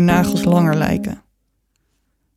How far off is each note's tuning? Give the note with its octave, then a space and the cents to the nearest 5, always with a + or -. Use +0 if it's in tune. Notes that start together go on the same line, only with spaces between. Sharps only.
G#3 -30 C#4 -35